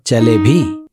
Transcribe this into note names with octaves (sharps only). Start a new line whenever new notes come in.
D#4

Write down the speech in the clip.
चले भी